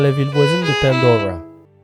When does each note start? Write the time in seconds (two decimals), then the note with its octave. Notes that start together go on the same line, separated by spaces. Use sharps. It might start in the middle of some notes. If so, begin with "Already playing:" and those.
Already playing: D5
0.34 B4
0.63 G#4
0.90 E4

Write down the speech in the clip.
la ville voisine de Pandora.